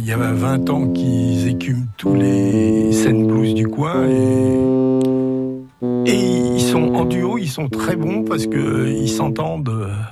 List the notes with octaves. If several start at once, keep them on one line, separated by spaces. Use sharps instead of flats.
F2
G2
A2
C3
B2
A2